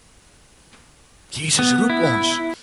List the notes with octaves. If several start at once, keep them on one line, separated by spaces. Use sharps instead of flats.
B3
E4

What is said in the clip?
Jesus roep ons